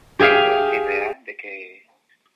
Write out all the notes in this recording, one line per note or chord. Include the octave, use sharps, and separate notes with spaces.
G4 G#4 E5 F5